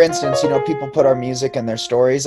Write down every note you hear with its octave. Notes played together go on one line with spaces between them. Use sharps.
F4
D#5
C#5
A#4
G#4
F4